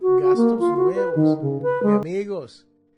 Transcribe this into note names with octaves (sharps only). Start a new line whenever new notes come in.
F#4
F#4
A#3
F4
F#4
B4
D#3
C#3
B4
G#3